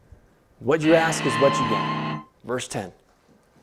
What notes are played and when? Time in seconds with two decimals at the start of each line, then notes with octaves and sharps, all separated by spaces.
0.84 D#3 A3
1.24 C6